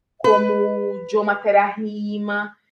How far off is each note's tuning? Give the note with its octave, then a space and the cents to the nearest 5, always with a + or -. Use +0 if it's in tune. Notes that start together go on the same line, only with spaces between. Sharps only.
B4 +15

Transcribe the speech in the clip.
como Joe Matera Rima.